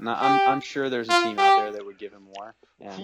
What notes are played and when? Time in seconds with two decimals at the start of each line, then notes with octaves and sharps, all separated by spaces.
0.22 G4
1.09 F4
1.38 G4